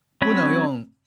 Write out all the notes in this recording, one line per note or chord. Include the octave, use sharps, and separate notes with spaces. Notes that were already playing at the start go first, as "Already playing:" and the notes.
F#3 C4 C#4 C#5 B5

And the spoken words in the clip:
不能用